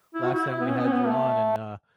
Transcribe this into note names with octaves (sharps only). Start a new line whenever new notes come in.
E4
F#4
E4
B3
C#4
B3
C#4
B3
A3